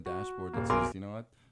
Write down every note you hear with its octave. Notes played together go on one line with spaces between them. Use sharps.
F#4
D#1 A#3
B1 A#4 G#5 C6 D6